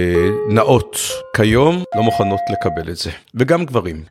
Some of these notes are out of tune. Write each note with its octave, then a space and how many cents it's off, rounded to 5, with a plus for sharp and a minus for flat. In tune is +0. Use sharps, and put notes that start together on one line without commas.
G#4 +25
C5 -5
F5 -10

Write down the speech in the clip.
נאות, כיום לא מוכנות לקבל את זה, וגם גברים.